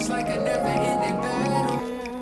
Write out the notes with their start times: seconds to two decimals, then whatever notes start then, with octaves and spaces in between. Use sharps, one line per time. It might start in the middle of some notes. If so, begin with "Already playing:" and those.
Already playing: D#2 D#3 G#3 D#5
0.09 F5
0.27 D#5
0.36 C#5
0.45 D#5
0.54 F5
0.63 C#2 C#3 F3 G#3 G#5
0.76 D#5
0.87 G#5
1.00 A#5
1.18 C#6
1.31 A#5
1.36 D#2 C#3 F3 G#3
1.42 G#5
1.55 A#5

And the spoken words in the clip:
say that time is like a never ending battle.